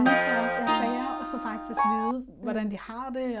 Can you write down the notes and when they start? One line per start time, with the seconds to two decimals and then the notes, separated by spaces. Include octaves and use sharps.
0.05 F2 F3 D#5 F5 G5
0.67 D#4 F4
1.77 G#5 A#5 C#6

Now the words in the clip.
mennesker, jeg er færre, og så faktisk vide, hvordan de har det.